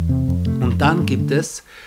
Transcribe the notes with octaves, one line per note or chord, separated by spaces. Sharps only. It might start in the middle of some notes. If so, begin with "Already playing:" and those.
Already playing: E2
C3 C4
F2
C3 A3
F2
D3 A3
G2
D3